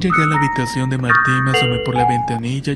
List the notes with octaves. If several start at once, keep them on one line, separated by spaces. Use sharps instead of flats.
D#6 E6 F#6 C#7
A#5 A#6
C#6 D#6 F6 G6 A6 A#6
A4 B4 F#5 C7 F7 F#7
F#5 G#5